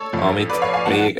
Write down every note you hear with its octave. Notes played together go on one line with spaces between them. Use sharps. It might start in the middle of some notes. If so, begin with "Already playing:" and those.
Already playing: A4 C#5
F2 F3
B4 D5
C#5 F5
F5 G#5
F3 F#5 A5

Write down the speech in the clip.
amit még